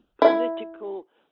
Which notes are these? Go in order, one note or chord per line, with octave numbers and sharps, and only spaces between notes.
E4